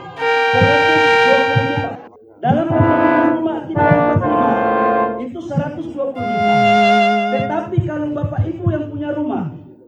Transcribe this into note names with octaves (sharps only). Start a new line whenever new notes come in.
A#4 G5
C#3 B3 C4 D4 E4
A#1 A#3 D4
C#2 A2 A3 A#3 F4 C5
G#3 F5